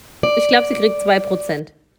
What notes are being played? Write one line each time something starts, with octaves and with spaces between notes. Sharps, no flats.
D5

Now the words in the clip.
Ich glaube, sie kriegt 2%.